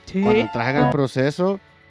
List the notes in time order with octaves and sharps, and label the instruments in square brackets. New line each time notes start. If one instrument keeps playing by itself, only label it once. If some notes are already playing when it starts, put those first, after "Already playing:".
[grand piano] F5 A5
[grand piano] C#2 C#5 D#5 [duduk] B3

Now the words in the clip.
Cuando entras en el proceso,